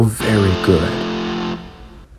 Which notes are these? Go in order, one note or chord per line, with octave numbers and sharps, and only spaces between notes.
F3 A3